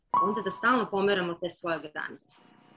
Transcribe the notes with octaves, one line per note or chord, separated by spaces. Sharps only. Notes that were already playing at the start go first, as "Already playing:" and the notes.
B5 C#6